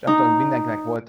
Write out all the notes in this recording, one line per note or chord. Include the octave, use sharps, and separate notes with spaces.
D#4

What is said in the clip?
nem tudom, hogy mindenkinek volt